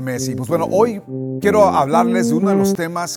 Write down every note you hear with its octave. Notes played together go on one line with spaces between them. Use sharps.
C3
A1
C3
F2
A#3
G3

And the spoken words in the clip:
mes. Y pues bueno, hoy quiero hablarles de uno de los temas